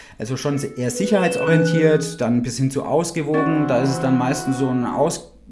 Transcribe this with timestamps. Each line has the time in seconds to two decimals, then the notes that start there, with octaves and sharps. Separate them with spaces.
0.54 A4
0.93 B4
1.15 E7 G7
1.47 E3 D4 F#6
1.82 G#4
3.34 E3 C#4 E4 F#4 C5 D5